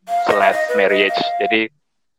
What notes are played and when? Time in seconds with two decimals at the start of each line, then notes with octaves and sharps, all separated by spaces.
0.08 F5
0.29 D#5
0.40 F5
0.52 D#5
0.69 B4
0.89 D#5
1.09 F5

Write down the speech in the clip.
slash marriage. Jadi